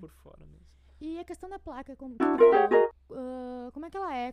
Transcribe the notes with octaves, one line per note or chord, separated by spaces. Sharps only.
D4 E4 F#4
F4 A#4 E5
G4 G#4 C#5 F#5
F#4 G#4 A#4 D#5